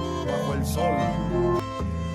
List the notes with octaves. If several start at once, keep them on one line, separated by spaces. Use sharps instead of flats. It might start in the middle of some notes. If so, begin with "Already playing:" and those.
Already playing: C3 B3 D4 F4
F2 D3 F3 G#3 C4 B4 D5
D3 F3 G#3 C4 E4 D5 F5
B2 G#3 C4 F4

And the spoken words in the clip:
bajo el sol